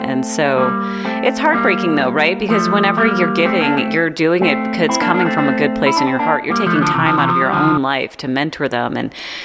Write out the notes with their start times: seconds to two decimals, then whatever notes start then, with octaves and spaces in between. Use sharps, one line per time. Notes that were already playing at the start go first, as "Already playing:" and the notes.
Already playing: A3 C4
0.57 G3 A#3
1.05 A3 C4
1.53 G3 A#3
2.49 F3 A3
2.97 G3 A#3
3.45 A3 C4
3.61 A#3 D4
3.77 A3 C4
4.41 A3 C4
4.89 C4 E4
5.01 A#3 D4
5.14 A#3 D4
5.25 A3 C4
5.38 A3 C4
5.86 E4
5.97 D4
6.07 C4
6.19 A#3 D4
6.50 G3 A#3
6.66 F3 A3
6.75 E3
6.81 D3 F3
6.94 C3 E3
7.05 D3 F3
7.17 C3 E3
7.29 F3
7.42 G3
7.52 D3 F3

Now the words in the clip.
And so it's heartbreaking though, right? Because whenever you're giving, you're doing it because it's coming from a good place in your heart. You're taking time out of your own life to mentor them and